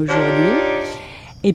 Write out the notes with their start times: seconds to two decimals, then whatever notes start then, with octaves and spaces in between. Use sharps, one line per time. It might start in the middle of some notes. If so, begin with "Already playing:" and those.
0.09 D4 D#4 F4 G4 C#5 D5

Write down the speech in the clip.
aujourd'hui, et